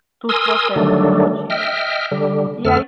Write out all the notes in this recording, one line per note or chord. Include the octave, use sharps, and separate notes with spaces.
A#4 G#5 C6 D#6 E6
D3 D#3 F#3 G3 A3 D4
D#5 E5 G5 F6
D3 G3
F2 D3 A3 A4 F6